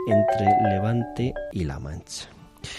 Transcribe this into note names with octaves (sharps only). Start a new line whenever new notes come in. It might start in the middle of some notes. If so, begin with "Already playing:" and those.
Already playing: F#4
E5
C#5 G5
F#5
C#5 D5
D4
D5